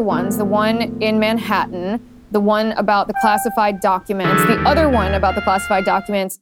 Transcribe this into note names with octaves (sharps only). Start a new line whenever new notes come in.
A2 D#3 F3 B3 A#4 F#6
G5
D3 E3 F#3 G#4 A4
D#2 G3
D#2 G#5
F5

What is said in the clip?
ones, the one in Manhattan, the one about the classified documents, the other one about the classified documents